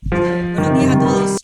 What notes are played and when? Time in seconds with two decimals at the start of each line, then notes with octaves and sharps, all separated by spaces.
0.12 F3
0.58 D#3
0.70 C3
0.82 D#3
0.93 D#3
1.05 G3